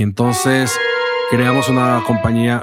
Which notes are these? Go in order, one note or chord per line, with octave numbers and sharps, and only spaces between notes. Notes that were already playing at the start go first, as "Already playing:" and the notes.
F#4 G4
A#4 B4 C6 F6 G#6
A#4 D#5 C#6 D#6
E4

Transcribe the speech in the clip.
entonces creamos una compañía